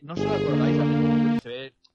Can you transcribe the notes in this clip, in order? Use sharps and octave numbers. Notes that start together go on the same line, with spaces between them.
G1 G#4
D3 A#3